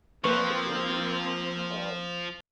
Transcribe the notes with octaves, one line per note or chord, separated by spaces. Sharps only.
F3 A#3 C4 B4 C#6